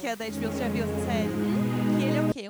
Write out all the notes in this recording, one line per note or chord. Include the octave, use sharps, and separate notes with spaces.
F2 D#3 G#3 C#4
F2 C#3 G#3
G#2 F3 G#3
B2 G#3 B3 D#4 G#4
B2 G#3 D#4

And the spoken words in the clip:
Que é da HBO, você já viu essa série? Uhum. Que ele é o quê?